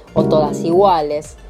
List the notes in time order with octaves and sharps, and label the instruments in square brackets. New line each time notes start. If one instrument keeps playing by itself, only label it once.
[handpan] C#3 G3 G#3 E4 F#4 A#4